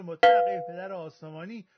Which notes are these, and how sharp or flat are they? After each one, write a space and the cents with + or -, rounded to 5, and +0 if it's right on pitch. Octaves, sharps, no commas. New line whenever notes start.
B4 +0 F5 +0